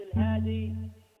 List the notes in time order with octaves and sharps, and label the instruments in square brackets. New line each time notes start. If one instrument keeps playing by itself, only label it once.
[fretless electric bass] F#2 A3